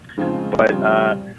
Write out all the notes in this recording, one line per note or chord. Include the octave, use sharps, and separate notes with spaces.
C#3 F3 G#3 C4 F4
C#3 F3 G3 C4 F4